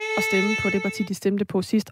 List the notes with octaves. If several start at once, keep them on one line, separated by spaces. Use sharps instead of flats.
A4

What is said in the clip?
at stemme på det parti, de stemte på sidst.